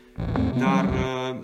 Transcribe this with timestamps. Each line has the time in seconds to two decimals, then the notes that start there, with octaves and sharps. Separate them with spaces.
0.18 D#1 A1
0.37 D#2 G#2 A3 C4
0.53 C3 B3
0.66 E3 F#3 G3 C#4
0.87 D#1 C2 F#2